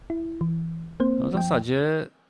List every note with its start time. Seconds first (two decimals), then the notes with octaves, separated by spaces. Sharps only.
0.10 E4
0.41 E3
1.00 A#3 C4 C5
1.35 F3 G5